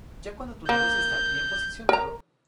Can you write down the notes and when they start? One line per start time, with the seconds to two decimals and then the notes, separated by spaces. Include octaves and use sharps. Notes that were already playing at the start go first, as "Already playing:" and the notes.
0.69 A#3 G6
1.89 A#4 A#5